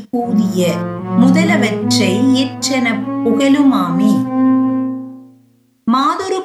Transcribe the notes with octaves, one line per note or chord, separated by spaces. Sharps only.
A2 F#3
F3
A#2 F#3
G#3
A2 B3
A#2 C4
C#4
A#2
C4
A#2 C4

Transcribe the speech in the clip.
பூதிய முதலவற்றை எற்றென புகழுமாமே மாதொரு